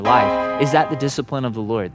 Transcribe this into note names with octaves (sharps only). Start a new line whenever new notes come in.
C4 G#4 D#5 G5 B5